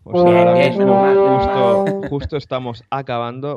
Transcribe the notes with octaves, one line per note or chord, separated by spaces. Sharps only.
F3
G3